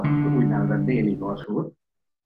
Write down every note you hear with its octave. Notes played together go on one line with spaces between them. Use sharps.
D3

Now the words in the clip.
úgynevezett déli vasút,